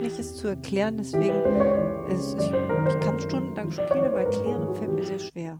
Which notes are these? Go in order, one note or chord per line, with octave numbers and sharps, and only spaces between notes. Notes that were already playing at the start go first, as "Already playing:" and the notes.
Already playing: E3 G4
E2
C3
C3
E3 G4
B4
C#2 C5
D5
C#5
E3 D5
C#3
F#2 D5
C5
D#3 A#4
C5
F#2 A#4
F#3
F3
D5
F3 C#5
C5
B4
G#2 A#4
G#4
F3
F#4
E3 G4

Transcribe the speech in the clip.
nicht, es zu erklären, deswegen, es, ich, ich kann stundenlang spielen, aber erklären fällt mir sehr schwer.